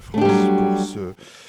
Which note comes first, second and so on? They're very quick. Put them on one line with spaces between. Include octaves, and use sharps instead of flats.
A3 D4 G4 G3 F#3